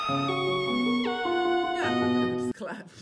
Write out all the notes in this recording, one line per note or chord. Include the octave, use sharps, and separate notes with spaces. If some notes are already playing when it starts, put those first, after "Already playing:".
Already playing: D#6
C#3
F#4 C#6
F#3
B3
A#4
A#4 F#5
F4
F4
F4
B2 D#5
B2
B2